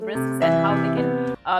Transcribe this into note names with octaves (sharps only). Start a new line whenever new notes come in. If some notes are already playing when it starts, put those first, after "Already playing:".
Already playing: A3
C3
E3 E5
C3
B3